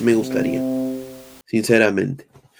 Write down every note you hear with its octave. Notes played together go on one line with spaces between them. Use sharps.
C3